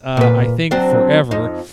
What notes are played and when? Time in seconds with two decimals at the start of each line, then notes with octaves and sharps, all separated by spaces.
0.17 A#2 B4
0.71 F#3 C4 D4
1.31 F2 D#4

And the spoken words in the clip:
Uh, I think forever.